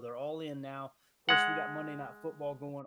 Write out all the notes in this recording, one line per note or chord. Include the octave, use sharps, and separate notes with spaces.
G#3 F#5